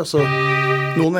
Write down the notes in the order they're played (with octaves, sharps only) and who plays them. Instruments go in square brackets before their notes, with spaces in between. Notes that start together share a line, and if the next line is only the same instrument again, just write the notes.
[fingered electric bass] C#3 [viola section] G4 D#5